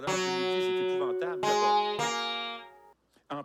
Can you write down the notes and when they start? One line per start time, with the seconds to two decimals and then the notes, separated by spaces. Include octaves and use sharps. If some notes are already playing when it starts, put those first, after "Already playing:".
0.07 F#3
1.43 G#3
1.99 A#3